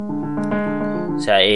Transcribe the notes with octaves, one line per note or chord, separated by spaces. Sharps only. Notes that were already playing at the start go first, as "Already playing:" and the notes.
Already playing: G#3
D3
D3
G#3
G#3
D3
G#3
F3
D3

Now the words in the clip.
O sea,